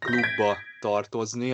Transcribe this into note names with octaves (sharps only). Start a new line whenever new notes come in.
A#6
G6
B6
D7
G#6